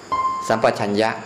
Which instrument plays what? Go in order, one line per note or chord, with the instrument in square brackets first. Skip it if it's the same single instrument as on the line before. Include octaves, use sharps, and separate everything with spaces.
[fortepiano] C6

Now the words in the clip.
สัมปชัญญะ